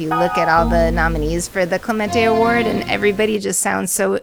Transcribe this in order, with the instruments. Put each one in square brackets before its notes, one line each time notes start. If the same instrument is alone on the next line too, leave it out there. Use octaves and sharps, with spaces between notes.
[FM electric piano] F#5 G#5 A#5 D#6
G#1 A#3
[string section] A#1 F#2 C3 F4